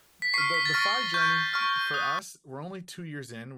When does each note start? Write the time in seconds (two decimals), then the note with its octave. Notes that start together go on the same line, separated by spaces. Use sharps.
0.22 B6
0.34 C#6 F6 C7
0.54 B6
0.65 A6
0.74 C#6 F6 A#6
1.14 C#6 F6 G6
1.53 C#6 F6
1.94 D#6 F#6